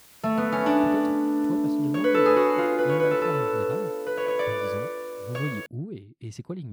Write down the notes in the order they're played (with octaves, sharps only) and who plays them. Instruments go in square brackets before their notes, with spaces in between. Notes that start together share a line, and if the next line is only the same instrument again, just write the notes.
[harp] A3
B3
C#4
D4
C#5
B4
A4
G#4
F#4
F4
B4
C#5
B4
A4
A4
B4
C#5
C#5
D5
C#5